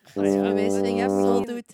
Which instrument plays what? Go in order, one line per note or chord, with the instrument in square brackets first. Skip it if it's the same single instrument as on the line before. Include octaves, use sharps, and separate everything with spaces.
[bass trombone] G2